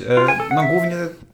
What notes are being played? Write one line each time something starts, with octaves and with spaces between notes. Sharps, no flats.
F4
G#5
A4
F#5
E5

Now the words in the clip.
E, no głównie